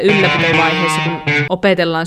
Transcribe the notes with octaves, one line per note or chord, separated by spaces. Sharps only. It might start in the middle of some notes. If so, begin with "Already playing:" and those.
D#3
D3
E3
D#3
D3